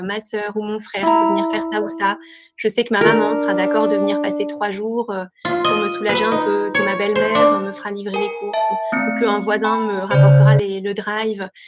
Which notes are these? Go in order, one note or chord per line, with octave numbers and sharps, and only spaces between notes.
E4 A#5
D4 A#4
F4
D#5
B4
D#4
C#5
C5
D4
A#4 G#5
E5 A5
A3 C4 C#7
G#5 B5
C#3 C5 D5